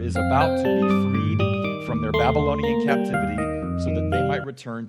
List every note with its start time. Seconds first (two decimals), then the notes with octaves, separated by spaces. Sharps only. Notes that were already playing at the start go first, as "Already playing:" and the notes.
Already playing: F2
0.15 C4 F5
0.40 C4 G5
0.65 G3 A5
0.82 D#6
0.89 G2 D6
1.14 A2 D6
1.39 G3 D#6
1.54 D#6
1.64 D#3 D6
1.89 D#2
2.14 A3 C6
2.39 A3
2.63 A#3 A#5
2.88 G3 G5
3.13 D#2 F5
3.38 D#3 D#5
3.63 F2
3.87 D#3
4.12 G3 F5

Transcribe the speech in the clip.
is about to be freed from their Babylonian captivity so that they might return